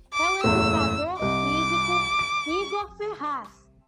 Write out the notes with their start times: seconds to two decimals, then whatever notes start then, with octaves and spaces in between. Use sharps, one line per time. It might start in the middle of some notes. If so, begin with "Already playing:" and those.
0.14 D6
0.44 F#1 E2 A2 E6
1.19 C2 D#5 D6
2.19 D7